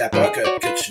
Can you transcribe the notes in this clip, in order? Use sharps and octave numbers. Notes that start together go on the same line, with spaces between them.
G#2 F3 B4 C5
G#4
F#4 C#5 D5
F4 B4